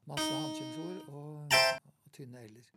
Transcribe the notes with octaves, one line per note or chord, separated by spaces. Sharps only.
D#4
C5 E5 G5 A5 A#5